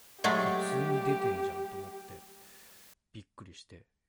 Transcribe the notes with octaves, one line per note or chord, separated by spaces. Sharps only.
F#3 G#3 A3 G4